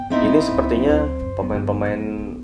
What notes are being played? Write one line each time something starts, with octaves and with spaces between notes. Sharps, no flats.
B3 C4 D#4 E4